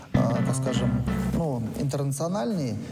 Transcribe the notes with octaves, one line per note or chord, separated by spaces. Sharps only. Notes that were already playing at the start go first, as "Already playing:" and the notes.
C3 G3 B3
B3
F#3 A3
C3
A3
C2 G3 B3
C2 F#3 A3